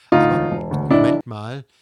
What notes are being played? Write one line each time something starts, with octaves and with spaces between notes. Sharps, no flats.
D2 D#4 F4
E1
E1
D2
B1 D4 E4